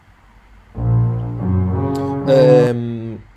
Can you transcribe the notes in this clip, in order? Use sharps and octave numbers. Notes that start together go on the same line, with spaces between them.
A#1
F#2
C#3
D3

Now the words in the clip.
Ehm,